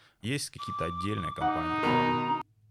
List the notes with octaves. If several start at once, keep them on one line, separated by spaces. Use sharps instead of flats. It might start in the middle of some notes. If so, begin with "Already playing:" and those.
D6
D#4 F#5
B2 D#3 A#5